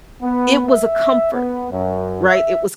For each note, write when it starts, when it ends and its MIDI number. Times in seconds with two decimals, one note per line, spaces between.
0.22 0.63 59
0.69 1.33 76
1.33 1.66 59
1.71 2.26 42
2.28 2.61 76